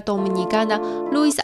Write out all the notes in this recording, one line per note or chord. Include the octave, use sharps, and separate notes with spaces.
A3 F4
D4 F4
A3
D4 F4
A3
E4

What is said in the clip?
Dominicana, Luis